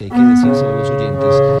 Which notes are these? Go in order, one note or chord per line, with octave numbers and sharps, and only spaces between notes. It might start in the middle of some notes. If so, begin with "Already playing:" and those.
B3
C#3
C#3